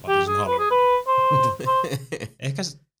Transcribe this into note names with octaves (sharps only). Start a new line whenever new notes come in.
G4
G#4
B4
G#4
B4
C5
C5